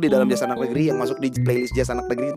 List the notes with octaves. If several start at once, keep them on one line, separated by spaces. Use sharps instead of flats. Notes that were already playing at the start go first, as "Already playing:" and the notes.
G#3
D5
G5
A#3
D#3
G4
E4
B2
C7
B1
F#4
D5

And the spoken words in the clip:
di dalam jazz anak negeri. Yang masuk di playlist jazz anak negeri